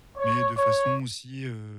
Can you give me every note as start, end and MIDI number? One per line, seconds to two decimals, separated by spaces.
0.17 0.46 73
0.57 0.94 73